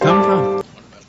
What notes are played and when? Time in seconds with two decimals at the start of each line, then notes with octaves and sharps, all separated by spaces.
0.01 G3 C5 F5
0.10 A5 D6